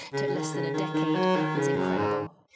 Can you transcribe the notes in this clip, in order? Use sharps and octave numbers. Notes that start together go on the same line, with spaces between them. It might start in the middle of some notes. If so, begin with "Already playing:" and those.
C#3
C#3
D#3
C#3
D#3
D#3
D#3
F#3
D#3
C#3
F#2
G#2